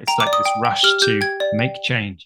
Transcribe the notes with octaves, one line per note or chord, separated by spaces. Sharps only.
G5 A#5
D6
D5
D#6
G5
G5
G4 F6
G4 G6
G5 G#6
D5
G5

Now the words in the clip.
It's like this rush to make change.